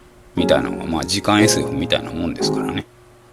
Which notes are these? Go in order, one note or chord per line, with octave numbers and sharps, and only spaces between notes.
F#3 A#3 C#4 G#4
A#2 G#3 C#4 G#4 C5
D#3 G#3 C4 F#4